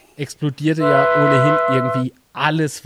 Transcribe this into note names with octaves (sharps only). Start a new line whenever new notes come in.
B4 E5 C6 E6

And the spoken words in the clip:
explodierte ja ohnehin irgendwie alles,